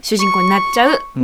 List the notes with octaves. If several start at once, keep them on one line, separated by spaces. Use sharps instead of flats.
C#6